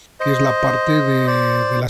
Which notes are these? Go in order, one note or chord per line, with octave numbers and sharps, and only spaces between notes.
C5 D#5
C5 D5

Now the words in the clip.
que es la parte de, la